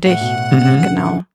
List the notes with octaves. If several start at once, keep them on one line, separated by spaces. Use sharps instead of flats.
A2 F#5
B2
B2
C#3
C#3
D3
E3